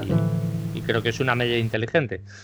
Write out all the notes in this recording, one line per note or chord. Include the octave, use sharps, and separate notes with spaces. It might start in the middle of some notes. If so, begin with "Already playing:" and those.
A2 D3 E3 F3